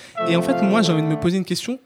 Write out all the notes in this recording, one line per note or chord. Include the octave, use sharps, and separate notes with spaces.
C3 F3 A3 E5
F5
D3 A3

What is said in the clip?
Et en fait, moi, j'ai envie de me poser une question.